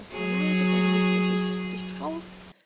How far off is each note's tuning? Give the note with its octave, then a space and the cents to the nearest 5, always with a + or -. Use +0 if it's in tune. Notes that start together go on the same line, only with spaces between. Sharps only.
F#3 -10 G#4 +0